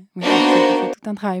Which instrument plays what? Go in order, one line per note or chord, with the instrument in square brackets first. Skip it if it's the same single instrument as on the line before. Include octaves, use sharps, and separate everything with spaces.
[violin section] A#3 B3 D4 D#4 F#4 C5